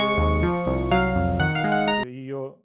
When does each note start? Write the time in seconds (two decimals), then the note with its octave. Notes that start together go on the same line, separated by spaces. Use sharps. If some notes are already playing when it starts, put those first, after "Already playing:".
Already playing: G#3 C#6
0.18 D#2
0.43 F3
0.66 C2
0.91 F#3 F5
1.15 F2
1.40 D#3 F#5
1.55 F5
1.64 G#3
1.72 F#5
1.87 G#3 A#5